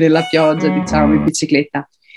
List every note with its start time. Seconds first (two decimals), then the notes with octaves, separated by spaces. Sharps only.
0.15 F#5
0.56 F#3
0.86 D2